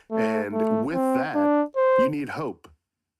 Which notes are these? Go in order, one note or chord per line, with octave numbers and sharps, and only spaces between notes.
A3
A3
C4
D4
C5